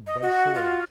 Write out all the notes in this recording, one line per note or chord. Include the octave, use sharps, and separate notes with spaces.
D#5
F#4
F4